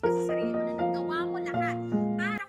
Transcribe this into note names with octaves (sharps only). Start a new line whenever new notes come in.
F3 A#4
D#5
A#3
D#5
F3 F5
F3
A#2 F5
G#3